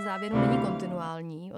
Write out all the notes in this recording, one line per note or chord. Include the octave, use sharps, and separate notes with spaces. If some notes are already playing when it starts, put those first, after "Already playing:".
Already playing: E5
D2 C3 E3 G3 F5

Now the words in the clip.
závěru není kontinuální,